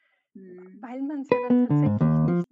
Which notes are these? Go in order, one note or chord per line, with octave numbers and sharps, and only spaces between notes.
B4
B3
D3
G#2
D#2
F3